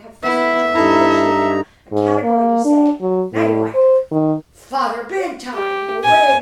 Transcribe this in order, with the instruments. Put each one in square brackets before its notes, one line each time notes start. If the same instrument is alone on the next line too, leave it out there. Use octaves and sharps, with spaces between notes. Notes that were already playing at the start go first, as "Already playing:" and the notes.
[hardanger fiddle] B3 E4 [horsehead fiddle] E5
[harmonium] G2 D#4 A#5 [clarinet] E4 [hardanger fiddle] A4
[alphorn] G#2
A#3
D4
F#3
A2
C5
D#3
[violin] G4
G#5